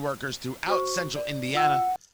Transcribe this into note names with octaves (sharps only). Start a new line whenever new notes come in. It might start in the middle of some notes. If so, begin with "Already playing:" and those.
F#4 C5 C#6
D5
F4 F#5 E6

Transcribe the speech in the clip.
workers throughout central Indiana.